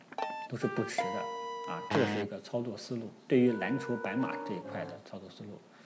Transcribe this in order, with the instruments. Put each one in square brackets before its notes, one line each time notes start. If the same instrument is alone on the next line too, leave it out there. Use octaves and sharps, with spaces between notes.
[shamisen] D#5 G5 [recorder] A5
[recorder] G4
[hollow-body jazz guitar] A#4 F5 [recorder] B5
[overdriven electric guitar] G#2 [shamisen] D#3 G#3
[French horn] A#4 [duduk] B4
[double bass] C#4 D4 [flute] A#5
[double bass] G#2 [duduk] D3 [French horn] C#4 [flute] C5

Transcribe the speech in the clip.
都是不迟的啊。这个是一个操作思路。对于蓝筹白马这一块的操作思路，